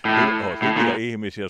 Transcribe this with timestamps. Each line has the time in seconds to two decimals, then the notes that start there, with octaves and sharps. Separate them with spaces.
0.05 A2
0.62 A2
0.76 A#2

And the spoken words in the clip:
hy, ovat hyviä ihmisiä,